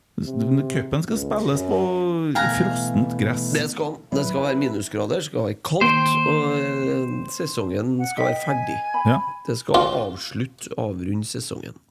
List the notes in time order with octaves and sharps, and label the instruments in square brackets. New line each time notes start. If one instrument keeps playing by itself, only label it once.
[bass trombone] C3
C#2
F#2
[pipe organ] B2 E3 A3 [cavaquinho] F5 G#5 A#5 [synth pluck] G5 F#6
[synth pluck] F#3 [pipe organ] E4 B4
[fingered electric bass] D#3 A#3 [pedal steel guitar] C5 G5
[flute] F#5
[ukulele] D#5 G5 [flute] B6
[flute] G#5
[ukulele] B5
[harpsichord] F4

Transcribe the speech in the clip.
Cupen skal spilles på frossent gress. Det skal, det skal være minusgrader, det skal være kaldt, og eh, sesongen skal være ferdig. Ja. Det skal avslutte, avrunde sesongen.